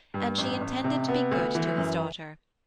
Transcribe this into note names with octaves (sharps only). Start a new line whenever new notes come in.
G2
A1
A1
C3
B3
D2
E3
F#2